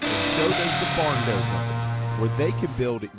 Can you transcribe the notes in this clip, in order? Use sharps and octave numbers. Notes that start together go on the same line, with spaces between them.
D4 E4 B4
C#3 F5 F#5
A#2